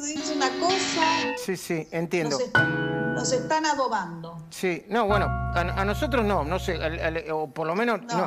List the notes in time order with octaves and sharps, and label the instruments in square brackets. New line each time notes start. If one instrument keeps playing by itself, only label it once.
[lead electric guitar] C#4 D#5 [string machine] F#4
[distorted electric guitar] A#3 D4
[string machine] B4 [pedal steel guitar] A5 A#5
[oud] D#2 C#3 E3 [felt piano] F#6
[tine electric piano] C2 B2 F5 C#6 F6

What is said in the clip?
Es una cosa. Sí, sí, entiendo nos están adobando. Sí, no, bueno, a, nosotros no, no sé, o por lo menos